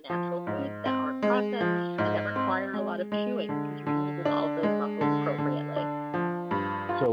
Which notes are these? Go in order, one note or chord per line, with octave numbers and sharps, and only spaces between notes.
F3
G#2
C4
G#3
F3
G#2
C4
G#3
G#3
D3
D3
D4
G#3
D3
D3
D4
F3
G2
F4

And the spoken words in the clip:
natural foods that aren't processed and that require a lot of chewing because you're using all of those muscles appropriately. So